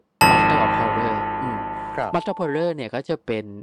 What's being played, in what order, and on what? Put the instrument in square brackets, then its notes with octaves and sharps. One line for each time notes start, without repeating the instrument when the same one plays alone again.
[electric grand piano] G#1 F2 [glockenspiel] A5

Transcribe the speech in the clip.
Master of Horror อืม ครับ Master of Horror เนี่ยก็จะเป็น